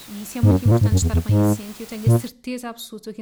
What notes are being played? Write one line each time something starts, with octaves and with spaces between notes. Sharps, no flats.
G#2
F#2
G#2
A#2
G#2
F#2
E2
E2
G#2
A#2